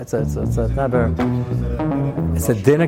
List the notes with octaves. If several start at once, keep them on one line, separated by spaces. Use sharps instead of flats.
D2
A#1
E2
B2
B1
D#3
C#3
E2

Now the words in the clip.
It's a. It's a, it's a, Isn't it not more a, a- it's a dinner.